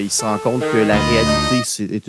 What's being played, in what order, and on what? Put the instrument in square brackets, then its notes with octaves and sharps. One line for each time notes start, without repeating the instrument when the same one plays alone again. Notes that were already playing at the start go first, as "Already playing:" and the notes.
[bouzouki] A4
[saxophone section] D#3
[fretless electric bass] D2 [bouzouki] F4 B4 [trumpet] D#5
[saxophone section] D4 D#4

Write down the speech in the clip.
il se rend compte que la réalité est